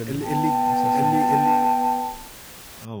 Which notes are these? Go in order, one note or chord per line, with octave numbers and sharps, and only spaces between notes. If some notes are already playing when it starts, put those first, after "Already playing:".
B3 G5 A5